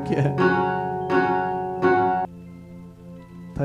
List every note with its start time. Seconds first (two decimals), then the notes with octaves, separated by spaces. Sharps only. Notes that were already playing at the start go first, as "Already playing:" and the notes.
Already playing: C#3 F#3
0.38 F#3 C#4 F#4
1.10 F#3 C#4 F#4
1.82 F#3 C#4 F#4